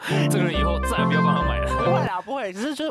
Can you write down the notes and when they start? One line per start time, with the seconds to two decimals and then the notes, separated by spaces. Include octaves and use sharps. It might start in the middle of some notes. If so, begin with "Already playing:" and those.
0.10 D3 F3 A3
0.54 C2 D5
0.83 C5
0.98 C3 F3 A3
1.12 C5
1.36 C5
1.41 C2 D5
1.71 C5
1.79 D5
1.85 C3 F3 A3 C5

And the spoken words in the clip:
这个人以后再也不要帮他买了。不会啦，不会，只是就是。